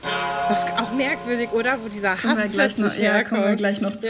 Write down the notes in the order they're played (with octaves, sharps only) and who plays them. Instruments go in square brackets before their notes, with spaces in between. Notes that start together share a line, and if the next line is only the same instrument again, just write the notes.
[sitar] F2 C#3 G#3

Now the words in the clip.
Das ist auch merkwürdig, oder? Wo dieser Kommen Hass wir gleich noch- ja, kommen wir gleich noch zu.